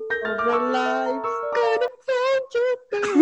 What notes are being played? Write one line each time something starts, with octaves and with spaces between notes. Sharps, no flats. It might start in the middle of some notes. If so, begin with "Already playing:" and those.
Already playing: A4
A#4 G6 A#6
F6 A6
E5
D6 F6
A5 C#6 E6
A4
E5
A#5
A#4 C#6 E6
D5
A#5 D6
F5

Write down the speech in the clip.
Over lives